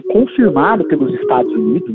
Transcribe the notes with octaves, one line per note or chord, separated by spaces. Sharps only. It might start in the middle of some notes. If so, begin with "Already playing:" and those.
F#4
C#5
A#4
G#4
F#4
D#4
F#4
G#4
F#4
D#4
F#4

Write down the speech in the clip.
confirmado pelos Estados Unidos,